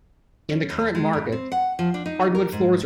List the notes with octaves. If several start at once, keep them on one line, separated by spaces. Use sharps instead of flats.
C#4
D#2
G#3
G2
C4
F#5
F3
D4
D#4
A#4
G#2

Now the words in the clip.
In the current market, hardwood floors